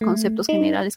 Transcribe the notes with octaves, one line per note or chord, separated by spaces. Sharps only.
A3
D#4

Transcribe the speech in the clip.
conceptos generales